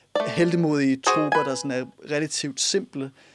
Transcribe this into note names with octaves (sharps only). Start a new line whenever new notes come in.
A3 D5
F#4 G#4 C5
B4 G#5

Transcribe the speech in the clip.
heldemodige troper, der sådan er relativt simple